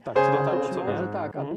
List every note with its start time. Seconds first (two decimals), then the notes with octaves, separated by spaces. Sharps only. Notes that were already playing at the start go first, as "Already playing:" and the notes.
0.15 C#3 G#4 C5
0.52 C4
0.87 G#2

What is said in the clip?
Tak, co dotarło, a być co nie. może tak, a Mhm.